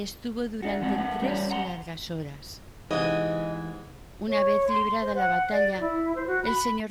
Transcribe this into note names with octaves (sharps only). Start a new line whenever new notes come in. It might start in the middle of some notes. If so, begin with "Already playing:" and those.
D4 F#4
G#2 F3 C4 D4 F#5
A3 B3 F#5
G3 C#4 G4 C#5 D5
F#5 A#5 C6
G#2 C3 E3 D#5
C#5
C6
C5
F#5
D5
E4
C5
F#4
B5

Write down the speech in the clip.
estuvo durante tres largas horas. Una vez librada la batalla, el Señor